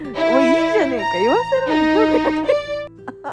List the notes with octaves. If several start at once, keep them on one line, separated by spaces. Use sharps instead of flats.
E4
A#5
D#4
D5